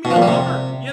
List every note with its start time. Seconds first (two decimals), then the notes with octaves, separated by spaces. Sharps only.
0.05 B2
0.11 F3
0.16 A#2
0.22 G3
0.28 C3